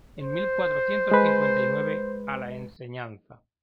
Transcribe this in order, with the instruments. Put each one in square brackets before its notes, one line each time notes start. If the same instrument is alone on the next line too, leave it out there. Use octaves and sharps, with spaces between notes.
[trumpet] C5
[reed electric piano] G#3 B4